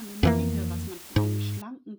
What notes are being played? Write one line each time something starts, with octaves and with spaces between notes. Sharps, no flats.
F2 E3 A#3
G#2